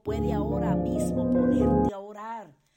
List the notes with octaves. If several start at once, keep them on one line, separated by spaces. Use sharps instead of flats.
D2 G#4
F3
D3
F3 D5
F3
B3
F3 D#5
B3
C5
B3
C5
D3 B4
D2
G#4
F3